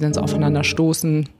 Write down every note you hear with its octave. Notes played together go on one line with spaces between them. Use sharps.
F#2 D3 G#3